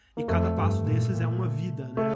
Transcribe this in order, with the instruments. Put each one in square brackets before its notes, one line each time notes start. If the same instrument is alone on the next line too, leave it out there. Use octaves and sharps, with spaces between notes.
[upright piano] A#3
[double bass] F2 [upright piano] A3
[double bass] G2
A#2
A#2
[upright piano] A3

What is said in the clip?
e cada passo desses é uma vida, né?